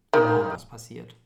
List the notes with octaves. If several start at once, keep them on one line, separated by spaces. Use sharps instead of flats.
D#3